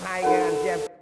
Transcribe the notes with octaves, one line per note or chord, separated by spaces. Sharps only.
D#4 A4 A#4 F#5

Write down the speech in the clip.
thai nghe anh chị em.